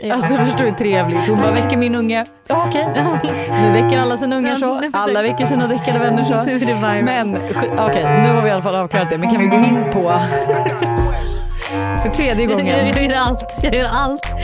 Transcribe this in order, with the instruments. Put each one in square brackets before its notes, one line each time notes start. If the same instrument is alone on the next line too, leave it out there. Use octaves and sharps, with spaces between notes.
[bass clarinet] E3
D3
A#2
B2
A#2
A#2
G2
A#2
A#2
B2
C#3
D3
E3
G2
A#2
B2
D3
E3
E3
D3
C#3
D3
B2
A#2
G2
A#2
G2
C#3
D3
E3
A#3
G3
A#3
D3
C#3
C#3
B2
C#3
C#3
B2
A#2
G2
G2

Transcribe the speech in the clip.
Ja. Alltså förstår du hur trevligt? Hon bara väcker min unge. Ja okej. Nu väcker alla sina ungar så. Alla väcker sina däckade vänner så. Men okej nu har vi i alla fall avklarat det men kan vi gå in på för tredje jag, gången. jag gör allt, jag gör allt